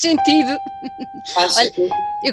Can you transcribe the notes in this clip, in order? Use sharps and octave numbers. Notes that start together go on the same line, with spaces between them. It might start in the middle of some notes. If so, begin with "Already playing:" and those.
G5
G#5